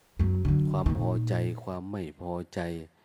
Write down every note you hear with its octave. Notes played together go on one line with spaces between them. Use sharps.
F#2 F#3
D3 F#3
A#2 D#3